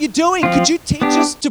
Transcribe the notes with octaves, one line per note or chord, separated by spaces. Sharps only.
F3 C4 F4
B3 D4 G4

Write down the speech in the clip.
you're doing. Could you teach us to